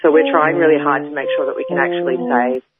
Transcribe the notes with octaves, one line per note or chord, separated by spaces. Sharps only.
C#4
D3
C5
F3
B3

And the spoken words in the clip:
So we're trying really hard to make sure that we can actually say